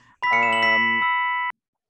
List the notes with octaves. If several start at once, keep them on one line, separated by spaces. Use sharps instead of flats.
B5 E6 B6
C#7
E7
F#7
B5 E6 B6
B5 E6